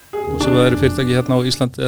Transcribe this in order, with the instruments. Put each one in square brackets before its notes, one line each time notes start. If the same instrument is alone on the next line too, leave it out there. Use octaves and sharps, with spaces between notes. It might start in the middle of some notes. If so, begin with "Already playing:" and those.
[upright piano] G#4
[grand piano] D#2 C#3
[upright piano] D4
[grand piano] F1